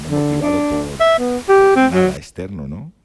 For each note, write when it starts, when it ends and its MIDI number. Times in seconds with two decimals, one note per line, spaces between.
0.08 0.42 50
0.42 0.82 62
1.00 1.18 76
1.19 1.37 59
1.49 1.75 67
1.76 1.87 60
1.94 2.07 54